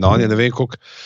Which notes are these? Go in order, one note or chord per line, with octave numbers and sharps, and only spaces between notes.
F#2
C3
F#3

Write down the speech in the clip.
No, on je ne vem, koliko